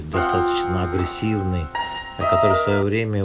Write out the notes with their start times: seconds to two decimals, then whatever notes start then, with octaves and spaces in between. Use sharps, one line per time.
0.13 F3 C4 F5 F#5
0.99 E6
1.75 A#5
2.21 D#5 E5
2.50 A#4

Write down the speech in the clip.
достаточно агрессивной, который в свое время,